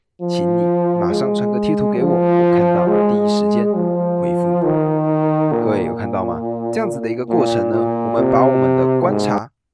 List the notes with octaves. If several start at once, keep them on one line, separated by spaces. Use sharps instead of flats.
F3
G#3
F3
G#3
F3
D#3
A#2
A#2
A#2
C3
G#2